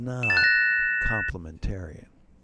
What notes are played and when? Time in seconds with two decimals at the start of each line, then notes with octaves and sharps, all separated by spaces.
0.23 E7
0.30 A6
0.37 F#6
0.44 A#6